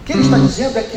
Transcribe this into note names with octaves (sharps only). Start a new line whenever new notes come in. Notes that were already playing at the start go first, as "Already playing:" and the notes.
C#3 G3 C4